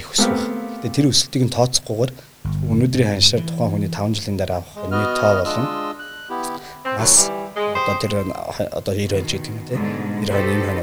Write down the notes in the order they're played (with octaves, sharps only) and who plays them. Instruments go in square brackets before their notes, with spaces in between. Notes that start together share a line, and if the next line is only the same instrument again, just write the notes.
[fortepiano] A3 B3 C4 G4 A#4 F5
[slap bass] G1
G#2
E3
[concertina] G#3
B3 F#4 D#5 F6
G#3 D4 F4 D#5 E6
F#6
B3 E4 G4
[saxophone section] C4
D#2 F#3
E3 G3
G#3
G4 G#4 C5
[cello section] B2 D#3
G#2 B2 D3 G3 G#3
D#4 F#4 G4 A4 B4 C5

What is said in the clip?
их өсөх баг. Гэхдээ тэр өсөлтийг нь тооцохгүйгээр өнөөдрийн ханшаар тухайн хүний 5 жилийн дараа авах хоньны тоо болон нас одоо тэр одоо 90 хонь гэдэг юм уу те 90 хонь им хонь